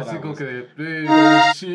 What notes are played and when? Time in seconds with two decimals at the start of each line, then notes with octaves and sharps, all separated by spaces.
1.03 D#4 F5 A#5